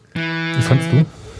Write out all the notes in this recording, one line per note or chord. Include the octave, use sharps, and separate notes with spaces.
E3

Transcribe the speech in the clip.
Wie fandst du?